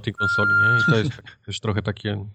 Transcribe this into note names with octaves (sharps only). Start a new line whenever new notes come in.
F6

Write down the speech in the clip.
tej konsoli, nie? I to jest tak, też trochę takie...